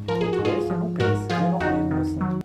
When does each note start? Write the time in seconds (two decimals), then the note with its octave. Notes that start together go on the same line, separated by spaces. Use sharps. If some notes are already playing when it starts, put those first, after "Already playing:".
Already playing: G#2
0.08 F3 A#4
0.21 G#4
0.33 F#4
0.39 G#2
0.45 F4 G#4
0.70 F3
1.00 G#2 F#4 A#4
1.29 F3 F4 G#4
1.60 F2 D#4 F#4
1.91 D#3
2.21 F#3